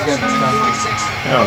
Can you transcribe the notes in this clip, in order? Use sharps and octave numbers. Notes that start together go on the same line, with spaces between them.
A3 C4 C#5 D#6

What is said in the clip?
gonna be chunky. Hell